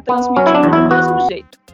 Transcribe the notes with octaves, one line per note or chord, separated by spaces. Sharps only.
B3
F#3 C#4
E4
D4
E2
E4
B3 F#4